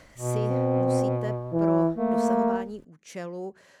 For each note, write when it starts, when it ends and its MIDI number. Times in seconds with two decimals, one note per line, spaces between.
0.18 1.57 47
0.50 1.13 60
1.53 1.90 52
1.98 2.56 57
1.98 2.66 58